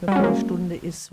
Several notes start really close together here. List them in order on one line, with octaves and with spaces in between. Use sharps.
G3 F#4 C#4 G#3 A#3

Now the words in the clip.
nur für eine Stunde ist,